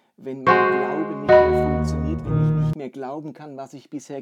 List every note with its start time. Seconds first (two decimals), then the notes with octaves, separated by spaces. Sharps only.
0.47 G#3 F#4 C5 C#6
1.29 D#2 F#4 D#5 B5
2.22 A#1 D#3